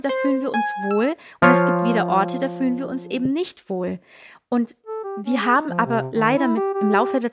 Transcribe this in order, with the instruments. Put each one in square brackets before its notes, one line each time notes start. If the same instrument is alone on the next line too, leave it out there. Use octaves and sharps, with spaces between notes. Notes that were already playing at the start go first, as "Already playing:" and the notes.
[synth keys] C5
G#5
E6
[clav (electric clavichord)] F3 F4 C#5
[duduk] A4
G4
C#4
G#4
D#4
F3
C3
D#3
E4
G4
G4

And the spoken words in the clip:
da fühlen wir uns wohl und es gibt wieder Orte, da fühlen wir uns eben nicht wohl. Und wir haben aber leider mit, im Laufe der